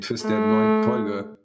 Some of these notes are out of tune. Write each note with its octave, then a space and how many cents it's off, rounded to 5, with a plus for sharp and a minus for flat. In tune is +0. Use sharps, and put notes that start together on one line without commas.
A3 -25